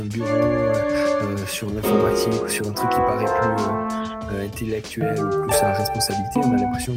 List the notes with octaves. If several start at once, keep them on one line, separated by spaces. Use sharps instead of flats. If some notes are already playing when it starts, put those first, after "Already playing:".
D4 C#5 D5 C7
F3 G#3 C#4 F#4 A#4
B3 C4 E4 F#4 B4
C4 F4 A4 A#4 C5
A3
D#3 F5
G4
A4 D5 G5 A5
B3 F#5